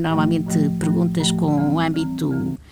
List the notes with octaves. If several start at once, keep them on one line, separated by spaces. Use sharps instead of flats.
A2 F3 A3
A2 F3 A3
A2 F3 A3
A2 F3 A3
E3 G3 C4
E3 G3 C4
E3 G3 C4